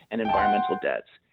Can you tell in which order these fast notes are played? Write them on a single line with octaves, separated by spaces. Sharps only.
G5 A5 C6 F#5